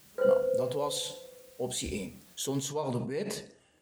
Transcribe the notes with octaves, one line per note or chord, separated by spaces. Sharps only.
B4 C5